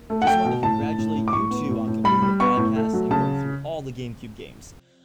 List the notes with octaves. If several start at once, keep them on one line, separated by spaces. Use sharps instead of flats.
A3
F#5
A3 G5
B2
A2 A5
A2
A2
A2
D6
A2 C#6
B3
A2
A2
G3 B5
G3
B3 C#6
A2
A3
F#3
C#3 A5